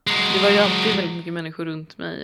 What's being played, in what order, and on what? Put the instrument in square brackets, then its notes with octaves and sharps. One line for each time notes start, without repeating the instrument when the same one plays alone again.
[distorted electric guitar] F#3 G#3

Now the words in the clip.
Det var ju alltid väldigt mycket människor runt mig.